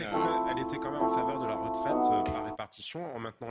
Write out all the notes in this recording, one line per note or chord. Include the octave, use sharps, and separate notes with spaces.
F3 A3 C4 E4
F3 A3 C4 E4
F#3 B3 D#4